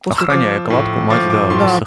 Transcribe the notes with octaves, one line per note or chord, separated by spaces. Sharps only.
E6
F3 D6
A2
F3 D6
D6
A2 C6
A5